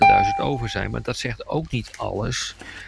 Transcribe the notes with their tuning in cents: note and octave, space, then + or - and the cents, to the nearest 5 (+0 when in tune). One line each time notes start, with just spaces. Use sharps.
G5 +15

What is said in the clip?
150.000 over zijn. Maar dat zegt ook niet alles.